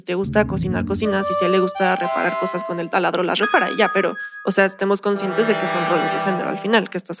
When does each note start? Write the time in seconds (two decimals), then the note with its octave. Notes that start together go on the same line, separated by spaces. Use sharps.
0.23 D2 C3
0.49 A#1 E2
0.68 F#2 A2 A#3 D4
1.05 D5
1.76 G5
2.04 E5 C6
3.42 D#6 G#6
5.14 D#3 E3 G3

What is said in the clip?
te gusta cocinar, cocinas, y si a él le gusta reparar cosas con el taladro, las repara y ya, pero, o sea, estemos conscientes de que son roles de género al final, que estás